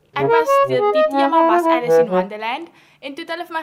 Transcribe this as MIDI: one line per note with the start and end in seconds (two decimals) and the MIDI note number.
0.16 0.25 49
0.28 0.40 70
0.47 0.63 73
0.63 0.73 48
0.78 0.90 68
0.94 1.04 75
1.10 1.26 61
1.30 1.48 64
1.49 1.59 65
1.62 1.75 64
1.83 2.01 52
2.07 2.19 54